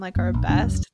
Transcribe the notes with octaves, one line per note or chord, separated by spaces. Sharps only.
F#2 A#3
A#1
D#1 G#2 C3 D4
C#2 F#2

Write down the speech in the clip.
like our best